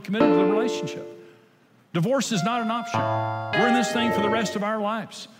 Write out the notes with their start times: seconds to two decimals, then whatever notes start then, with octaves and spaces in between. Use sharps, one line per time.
0.20 D4 F4 A4
2.35 F5
2.94 A2
3.53 G4 G#4 D#5 F5
3.92 F#2 A#2 A4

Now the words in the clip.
committed to the relationship? Divorce is not an option. We're in this thing for the rest of our lives.